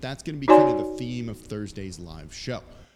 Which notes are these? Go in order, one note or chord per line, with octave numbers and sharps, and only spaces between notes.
D#4 F#4 C#5 D5 G#5 C6